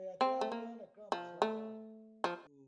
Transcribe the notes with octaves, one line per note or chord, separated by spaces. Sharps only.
C4
A3
A#3
F3
A3
F3